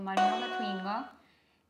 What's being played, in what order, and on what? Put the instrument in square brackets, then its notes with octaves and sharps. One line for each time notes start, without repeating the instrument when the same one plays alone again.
[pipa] F#4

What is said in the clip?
malinowe Twingo,